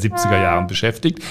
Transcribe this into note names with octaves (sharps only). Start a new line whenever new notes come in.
F4